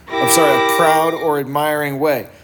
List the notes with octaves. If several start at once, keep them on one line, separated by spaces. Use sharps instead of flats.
E4 G4 A#4 D6 A#6